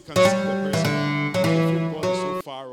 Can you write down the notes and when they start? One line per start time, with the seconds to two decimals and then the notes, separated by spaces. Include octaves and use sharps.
0.16 F#3
0.25 G3
0.73 E3
0.85 D3
1.34 F#3
1.44 E3
2.03 F#3